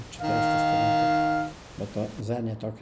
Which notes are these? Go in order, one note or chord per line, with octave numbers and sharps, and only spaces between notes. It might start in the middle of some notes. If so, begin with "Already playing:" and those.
D#3 F5